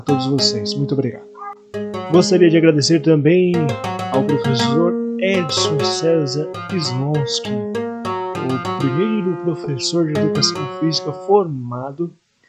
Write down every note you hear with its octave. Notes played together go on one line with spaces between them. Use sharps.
C4
G#3
G#3
F#3
G#3
A#3
C4
F#3
F#3
G#3
A#3
A#3
A#3
C4
C4
F#3
G#3
F#3
F3
F3
F#3
A#3
G#3
A#3
F#3
F3
F3
F#3
F3
G#3
F3
F#3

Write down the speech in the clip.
todos vocês. Muito obrigado. Gostaria de agradecer também ao professor Edson César Slonsky, o primeiro professor de educação física formado